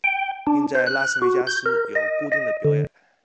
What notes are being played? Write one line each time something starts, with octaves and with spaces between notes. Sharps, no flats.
G5
D4
C5
F#6
F#4
G6
A#4
D#5
D#5
D3